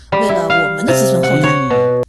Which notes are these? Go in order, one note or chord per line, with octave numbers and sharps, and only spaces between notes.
G3
E4
F5
C3
F#5
C#5
B2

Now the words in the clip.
为了我们的子孙后代，嗯